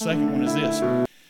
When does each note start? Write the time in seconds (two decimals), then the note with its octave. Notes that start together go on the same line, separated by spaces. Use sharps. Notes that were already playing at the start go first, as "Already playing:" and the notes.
Already playing: A3
0.11 D3
0.28 D3
0.46 E4
0.64 E4
0.82 B2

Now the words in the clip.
Second one is this